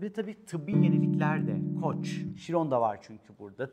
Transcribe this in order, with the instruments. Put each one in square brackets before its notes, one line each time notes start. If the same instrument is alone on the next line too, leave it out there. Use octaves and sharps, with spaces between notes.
[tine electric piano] D3 E3 F#3 G#3 D4 F4